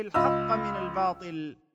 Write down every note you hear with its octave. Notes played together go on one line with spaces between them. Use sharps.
C#2 F4 D#5 B5 E6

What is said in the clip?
الحق من الباطل